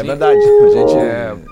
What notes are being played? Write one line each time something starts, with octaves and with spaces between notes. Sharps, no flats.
G#4
D#2